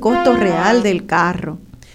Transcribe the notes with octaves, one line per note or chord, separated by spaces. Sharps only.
F4
F#3